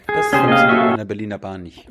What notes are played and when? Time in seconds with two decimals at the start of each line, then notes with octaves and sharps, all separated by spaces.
0.09 G#4
0.33 C3 C#4 G#4 C5
0.48 A#3 D#5 F5
0.69 F#2 F#4 A4 E5 C#6